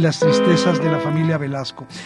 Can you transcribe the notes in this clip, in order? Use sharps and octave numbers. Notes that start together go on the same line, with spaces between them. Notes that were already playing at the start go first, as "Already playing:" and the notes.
G#3 C4 B4
E4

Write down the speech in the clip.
las tristezas de la familia Velasco.